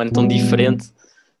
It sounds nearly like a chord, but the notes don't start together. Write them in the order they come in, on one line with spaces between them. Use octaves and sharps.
A#2 B3 G#3 G3